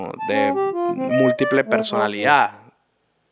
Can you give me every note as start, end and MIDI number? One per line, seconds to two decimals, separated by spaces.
0.19 0.28 81
0.31 0.52 61
0.55 0.69 67
0.73 0.90 65
0.97 1.07 60
1.10 1.31 75
1.40 1.57 74
1.66 1.81 57
1.89 2.04 56
2.13 2.28 44
2.35 2.45 80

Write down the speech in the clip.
de múltiple personalidad